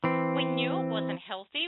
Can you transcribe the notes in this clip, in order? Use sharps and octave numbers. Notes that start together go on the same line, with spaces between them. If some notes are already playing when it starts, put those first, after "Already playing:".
E3 C4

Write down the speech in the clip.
We knew it wasn't healthy.